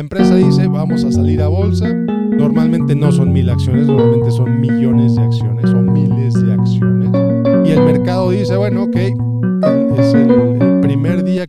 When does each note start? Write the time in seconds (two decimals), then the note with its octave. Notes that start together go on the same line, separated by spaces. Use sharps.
0.19 F#3 A#3 F#4
0.43 C#3
0.67 C#3
0.90 A#3
1.14 F#2
1.38 F#2
1.62 F3
1.85 A#3
2.08 G#3 A#3 G#4
2.32 A#3
2.56 A#3
2.80 C#3
3.04 F3
3.27 F#2
3.51 C#3
3.74 A#3
3.89 G#4
3.98 A#2 A#3 A#4
4.22 A#2
4.46 A#3
4.69 A#3
4.93 A#2
5.17 A#2
5.41 A#2
5.64 F#3
5.88 A#2
6.11 A#2
6.35 F#3
6.58 A#2
6.82 F#3
7.06 A#2
7.14 C#4 C#5
7.30 A#3
7.45 C#4 C#5
7.53 F#3
7.77 A#2 B3 B4
8.01 A#2
8.24 A#2
8.49 A#2
8.72 A#3
8.95 A#2
9.19 A#2
9.43 F#3
9.63 D#5
9.66 A#3 C#4 C#5
9.91 A#2
9.98 C#4 C#5
10.14 A#3
10.29 B3 B4
10.38 A#2
10.61 F#3 C#4 C#5
10.84 A#2
11.08 F#3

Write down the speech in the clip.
empresa dice, vamos a salir a bolsa, Normalmente no son mil acciones, normalmente son millones de acciones o miles de acciones. Y el mercado dice, bueno, ok, es el, primer día